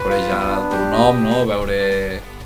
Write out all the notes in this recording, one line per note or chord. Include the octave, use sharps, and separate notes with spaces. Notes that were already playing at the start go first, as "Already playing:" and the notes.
Already playing: B4
F4
B3
D4
G4
D#5
G4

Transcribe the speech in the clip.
conèixer el teu nom, no? veure